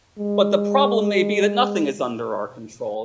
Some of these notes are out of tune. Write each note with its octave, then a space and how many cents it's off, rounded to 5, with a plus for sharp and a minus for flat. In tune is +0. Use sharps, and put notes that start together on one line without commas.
G#3 -30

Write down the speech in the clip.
But the problem may be that nothing is under our control.